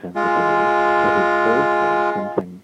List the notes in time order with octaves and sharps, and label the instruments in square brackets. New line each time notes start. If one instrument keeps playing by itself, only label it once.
[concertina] G#3 F4